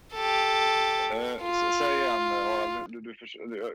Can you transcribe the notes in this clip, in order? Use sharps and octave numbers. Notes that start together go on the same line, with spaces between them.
G4 A4
F4